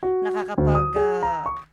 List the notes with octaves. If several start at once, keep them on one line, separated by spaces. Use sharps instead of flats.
F#4
D2
D#6
G#4
A#5
C#6